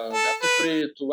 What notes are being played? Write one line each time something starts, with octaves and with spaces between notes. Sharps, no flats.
A4
B4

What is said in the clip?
Gato Preto,